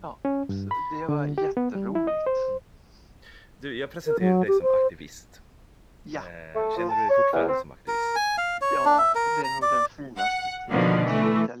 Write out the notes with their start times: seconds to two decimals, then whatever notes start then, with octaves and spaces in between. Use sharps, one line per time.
0.25 C#4
0.49 G2
0.71 B5
1.09 D3
1.38 G4
1.57 B3
1.75 G3
1.95 E4
2.07 D#5
2.26 C5
4.06 A#4
4.19 F#3
4.47 G4
4.62 C5
6.55 A3
6.76 F3
6.89 A5
7.09 C#5
7.33 E2
7.48 C4
7.88 A#4
8.16 G#5
8.38 F5
8.61 C#5
8.85 D4
8.98 E5
9.15 A#4
9.44 A#5
9.62 D5
10.18 F#5
10.69 B2 D3 D#3 F3 A#3
11.04 E3 A3